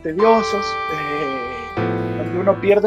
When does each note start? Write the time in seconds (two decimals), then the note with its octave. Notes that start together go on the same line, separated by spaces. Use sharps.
0.19 G4 A4 C6
1.77 A2 F3 B3